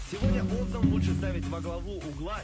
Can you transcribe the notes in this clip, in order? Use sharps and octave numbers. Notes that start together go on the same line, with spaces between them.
G1 G2 F#3
F2 D3 F#3 C#4